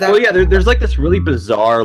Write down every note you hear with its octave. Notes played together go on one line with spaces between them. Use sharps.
F5
B1
F2